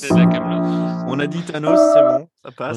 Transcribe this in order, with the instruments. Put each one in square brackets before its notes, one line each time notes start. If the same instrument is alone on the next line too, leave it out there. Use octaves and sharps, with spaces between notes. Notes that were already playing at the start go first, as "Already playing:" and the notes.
[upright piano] A#1
[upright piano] D#4 [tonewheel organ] D5 E5